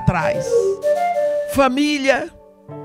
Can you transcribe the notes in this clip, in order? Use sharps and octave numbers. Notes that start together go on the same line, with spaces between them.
D5
C5
A#4
G4
D5
F5
D5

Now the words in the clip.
trás: família,